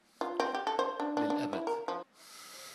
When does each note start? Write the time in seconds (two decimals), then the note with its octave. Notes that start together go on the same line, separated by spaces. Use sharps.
0.21 F4
0.40 C4
0.55 G4
0.67 A4
0.79 C5
1.00 D4
1.17 D4
1.30 D4
1.53 E4
1.67 A#4
1.88 F3